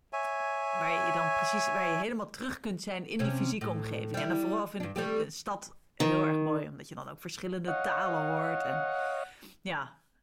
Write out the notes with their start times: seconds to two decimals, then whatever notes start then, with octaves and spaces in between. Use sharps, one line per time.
0.13 C#5 E5 G#5
3.19 C3 C#4
3.61 A2
4.14 G3 E4
4.80 G2 D4
4.96 G3 A3 G4
6.00 D#3
7.68 C#5 D#5 F5 F#5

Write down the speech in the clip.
Waar je dan precies, waar je helemaal terug kunt zijn in die fysieke omgeving. En dan vooral vind ik de, de stad heel erg mooi, omdat je dan ook verschillende talen hoort. En ja,